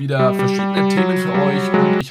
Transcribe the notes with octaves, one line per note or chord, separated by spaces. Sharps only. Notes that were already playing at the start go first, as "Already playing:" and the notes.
G3
G3
G3
G3
F#3
G3
F#3 G#3